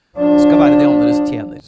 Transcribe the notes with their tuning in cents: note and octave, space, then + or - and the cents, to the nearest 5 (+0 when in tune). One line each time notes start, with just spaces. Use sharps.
F3 +40 D4 +5